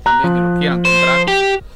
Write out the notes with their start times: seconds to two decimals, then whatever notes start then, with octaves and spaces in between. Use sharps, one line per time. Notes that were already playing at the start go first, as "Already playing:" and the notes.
0.06 A#5 F#6
0.24 F3
0.85 C5
1.28 G4